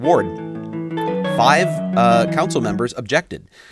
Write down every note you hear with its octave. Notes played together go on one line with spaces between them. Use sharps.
E3 A4
A2
E3
A2
E3
E3
A4
F#2 B4
D#3 C#5
F#2 D#5
D#3 E5
F#2
F#3
E3 D#5
E3
E3
F#3